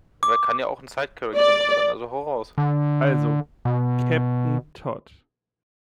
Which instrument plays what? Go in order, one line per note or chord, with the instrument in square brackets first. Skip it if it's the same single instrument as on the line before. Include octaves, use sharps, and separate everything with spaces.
[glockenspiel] D6
[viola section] D5
[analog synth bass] D3
B2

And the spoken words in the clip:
Aber kann ja auch ein Side-Character noch sein, also hau raus. Also, Captain Todd.